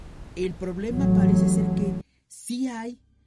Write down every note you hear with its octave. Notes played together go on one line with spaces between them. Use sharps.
A1 F#3